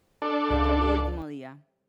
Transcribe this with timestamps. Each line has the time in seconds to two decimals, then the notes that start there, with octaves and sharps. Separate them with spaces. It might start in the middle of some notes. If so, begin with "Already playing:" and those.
0.22 D4 A4
0.50 C#2 G#2